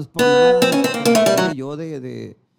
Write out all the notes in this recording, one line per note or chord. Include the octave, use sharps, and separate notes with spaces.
B3
C4
C#4
C4
A#3
A#3
A3
G3
F#3